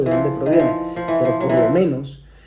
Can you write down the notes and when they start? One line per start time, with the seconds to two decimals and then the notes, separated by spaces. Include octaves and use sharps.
0.06 E3
0.11 F3
0.46 D#3
0.53 E3
0.59 F3
0.96 F3
1.08 E3
1.25 F3
1.41 F#3
1.49 E3
1.57 F3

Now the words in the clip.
de dónde proviene. Pero por lo menos